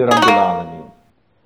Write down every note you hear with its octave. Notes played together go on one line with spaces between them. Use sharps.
G#4
D#4
F#4
A#3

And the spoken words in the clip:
rabbil alemin.